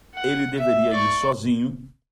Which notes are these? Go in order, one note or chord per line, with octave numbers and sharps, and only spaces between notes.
F#5
E5
D5 C#6